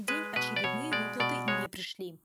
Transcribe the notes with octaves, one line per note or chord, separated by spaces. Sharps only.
G#3 B4
B2 B4
D5
B2 C#5
G#3 D5
B2 D5
G#3 C#5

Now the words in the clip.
день очередные выплаты не пришли.